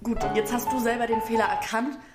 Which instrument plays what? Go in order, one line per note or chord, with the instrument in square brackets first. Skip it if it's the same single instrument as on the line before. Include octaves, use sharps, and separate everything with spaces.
[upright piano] E5
D3 G#3 C#4 F#5
A5
A5
A5
G#5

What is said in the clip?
Gut, jetzt hast du selber den Fehler erkannt.